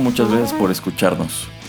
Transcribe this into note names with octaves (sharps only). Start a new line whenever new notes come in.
G#3
A#3
C#4
D#4